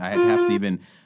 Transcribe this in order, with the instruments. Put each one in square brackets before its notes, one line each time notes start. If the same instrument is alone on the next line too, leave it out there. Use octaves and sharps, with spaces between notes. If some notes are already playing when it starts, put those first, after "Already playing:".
[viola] F4